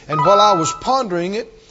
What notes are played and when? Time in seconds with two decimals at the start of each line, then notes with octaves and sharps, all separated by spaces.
0.13 D#6
0.19 B5
0.25 E6